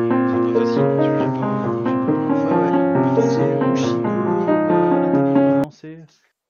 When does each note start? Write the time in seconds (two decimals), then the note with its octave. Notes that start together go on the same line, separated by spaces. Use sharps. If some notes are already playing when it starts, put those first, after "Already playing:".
Already playing: A#2
0.10 C4
0.33 A#2
0.55 A#3
0.76 C#3
0.98 D#4
1.20 C3
1.42 G#3
1.64 A#2
1.86 C4
2.08 D#3
2.29 C#4
2.51 F3
2.73 C#4
2.95 C3
3.17 A#3
3.39 C#3
3.61 C4
3.82 A#2
4.04 G#3
4.26 F3
4.48 D#4
4.70 F3
4.91 C#4
5.13 C#3
5.35 C#4